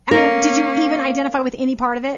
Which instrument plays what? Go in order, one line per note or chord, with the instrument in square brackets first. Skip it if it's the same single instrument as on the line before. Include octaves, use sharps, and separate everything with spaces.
[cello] A#3 C#4 [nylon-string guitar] A#4 [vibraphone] F5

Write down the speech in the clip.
I mean, did you even identify with any part of it?